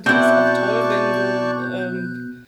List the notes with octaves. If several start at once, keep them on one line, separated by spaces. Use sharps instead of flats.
B2 C4 E4 D5 A5 C#6 F#6 G6